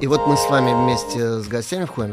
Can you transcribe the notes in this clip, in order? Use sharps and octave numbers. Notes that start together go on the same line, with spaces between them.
G#3 A#4 C5 F5 A#5
G2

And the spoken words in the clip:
и вот мы с вами вместе с гостями входим.